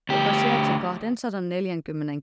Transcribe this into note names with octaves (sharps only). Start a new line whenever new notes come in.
D2 G4